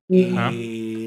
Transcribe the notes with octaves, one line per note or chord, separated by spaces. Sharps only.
F#3